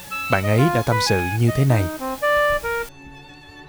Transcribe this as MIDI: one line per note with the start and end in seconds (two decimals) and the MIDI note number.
0.11 0.40 88
0.43 0.55 75
0.57 0.80 65
0.91 1.05 71
1.06 1.36 80
1.48 1.63 75
1.69 1.96 63
2.00 2.14 60
2.22 2.57 74
2.64 2.82 70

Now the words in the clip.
Bạn ấy đã tâm sự như thế này.